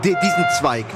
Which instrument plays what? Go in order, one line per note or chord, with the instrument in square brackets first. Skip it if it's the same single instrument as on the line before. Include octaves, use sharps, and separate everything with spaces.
[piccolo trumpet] F5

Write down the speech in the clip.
Die, diesen Zweig.